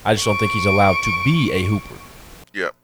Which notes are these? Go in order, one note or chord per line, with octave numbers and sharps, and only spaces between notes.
C#6 D7